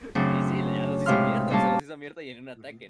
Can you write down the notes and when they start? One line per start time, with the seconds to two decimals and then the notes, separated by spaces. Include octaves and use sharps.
0.15 F#2 C#3 F#3 A3 C4 D4
1.06 A2 C3 G#3 F5 C6 F6
1.50 A#2 G3 C#4 F4 A#4 A5